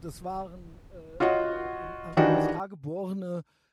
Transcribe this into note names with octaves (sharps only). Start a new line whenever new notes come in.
F4 F#4 C#5 D#5 F#5
D#3 E3 D4 D#4 F#4 G4